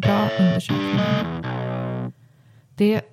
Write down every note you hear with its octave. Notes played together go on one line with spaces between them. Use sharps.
C#5 E5
G3 D4
A3 D#5
E2
B1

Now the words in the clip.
bra undersökningarna. Det